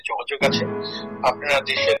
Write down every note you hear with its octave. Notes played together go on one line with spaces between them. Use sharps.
A2 E3 G#3 B3
C#5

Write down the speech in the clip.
যোগাযোগ আছে আপনারা দেশের